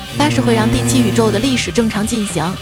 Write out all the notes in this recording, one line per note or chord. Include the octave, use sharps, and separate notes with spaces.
A#2 B3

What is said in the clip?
发誓会让第七宇宙的历史正常进行。